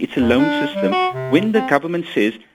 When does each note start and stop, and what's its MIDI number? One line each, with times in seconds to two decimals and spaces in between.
0.20 0.32 41
0.38 0.67 62
0.75 0.87 55
0.92 1.07 66
1.13 1.44 48
1.55 1.67 60